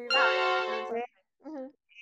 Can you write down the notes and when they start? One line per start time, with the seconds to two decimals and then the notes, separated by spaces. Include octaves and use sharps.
0.10 F#4 A4 C5 F6